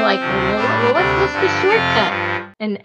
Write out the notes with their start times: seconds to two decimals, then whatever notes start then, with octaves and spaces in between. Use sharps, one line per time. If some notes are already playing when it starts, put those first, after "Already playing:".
Already playing: C4 C5
0.20 D2 C3 F3
0.57 A2 G3 D4 D5
0.94 D2 C3 G3 D4 D5
1.32 G2 D3 F3
1.69 F2 C3 F3 F4 F5
2.06 G2 F3